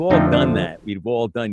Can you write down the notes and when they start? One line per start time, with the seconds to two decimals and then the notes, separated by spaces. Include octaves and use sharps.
0.10 F2 D3 F3 A3 C4 D#4
0.33 D4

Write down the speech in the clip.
all done that. We've all done.